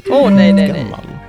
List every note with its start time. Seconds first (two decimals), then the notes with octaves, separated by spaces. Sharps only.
0.05 G4
0.11 C4
0.17 C#4
0.23 G3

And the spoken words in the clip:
typ Åh, nej, nej, nej.